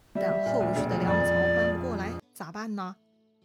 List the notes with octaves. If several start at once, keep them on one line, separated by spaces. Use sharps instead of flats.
G3 E5
G3
A#2
D2
E1
F3
F2 D5
F2